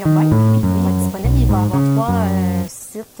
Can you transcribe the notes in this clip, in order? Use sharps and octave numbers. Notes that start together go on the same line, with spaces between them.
D#3
A2
F#2
B1
G#2
C#3
F#2